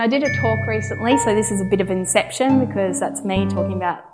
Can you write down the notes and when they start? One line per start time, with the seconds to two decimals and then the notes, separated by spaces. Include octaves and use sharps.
0.25 G1 C3 A6 C#7 D7
1.11 B1 B2 A#4
2.49 G#2 C#3 D4 A5
2.87 C#4
3.36 G2 G3
3.57 D5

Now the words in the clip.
I did a talk recently, so this is a bit of inception because that's me talking about